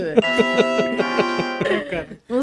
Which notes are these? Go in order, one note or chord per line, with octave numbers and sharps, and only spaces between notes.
C3 E3 B3 E5 B5 B6 F7
G#3 C4 C#4 F4 C5 G5